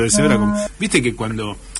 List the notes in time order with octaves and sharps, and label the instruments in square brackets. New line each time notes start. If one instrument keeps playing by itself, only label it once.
[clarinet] G#3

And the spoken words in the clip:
de cebra. Viste que cuando